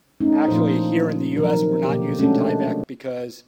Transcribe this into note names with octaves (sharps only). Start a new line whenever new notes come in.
A3 C#4 D#4
A#2 F3 A#3 D4 F4 C5
C3 D#3 F3 F#3 A#4
B2 D3 A#3 G4
G#3 A3 C#4 D4 F#4 A4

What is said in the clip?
Actually, here in the U.S., we're not using Tyvek because